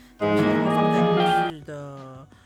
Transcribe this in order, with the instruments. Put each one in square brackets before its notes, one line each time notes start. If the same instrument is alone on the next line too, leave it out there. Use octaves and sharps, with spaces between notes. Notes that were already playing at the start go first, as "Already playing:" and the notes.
[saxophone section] G#2 G#3
[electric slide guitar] E3 A#3
[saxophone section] G#4 D5 D#5
[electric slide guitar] F3
F4 G5